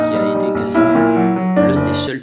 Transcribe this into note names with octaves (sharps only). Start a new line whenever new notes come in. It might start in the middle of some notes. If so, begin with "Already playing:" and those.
Already playing: A#1 D#4
G3
G3
A#1
B1 E4
A#2
F#3
F#3
F#1 D4
F#1